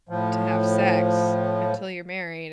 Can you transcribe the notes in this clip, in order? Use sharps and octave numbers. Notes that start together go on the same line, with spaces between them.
A2 F3